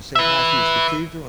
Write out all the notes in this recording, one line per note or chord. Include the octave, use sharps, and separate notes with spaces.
B4 E5